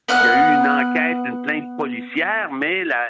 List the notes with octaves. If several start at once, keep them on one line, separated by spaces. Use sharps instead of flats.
B3 F#5 F6 F#6